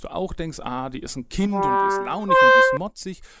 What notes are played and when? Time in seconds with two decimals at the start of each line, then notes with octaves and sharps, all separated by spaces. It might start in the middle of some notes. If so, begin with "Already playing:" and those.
1.51 G3
2.29 C5